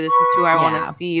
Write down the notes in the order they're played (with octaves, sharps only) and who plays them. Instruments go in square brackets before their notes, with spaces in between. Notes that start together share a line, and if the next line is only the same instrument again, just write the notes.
[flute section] B4 C#6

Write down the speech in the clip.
This is who I want to see.